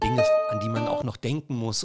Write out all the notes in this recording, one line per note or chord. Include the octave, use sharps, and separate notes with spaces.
A4
D#5
D4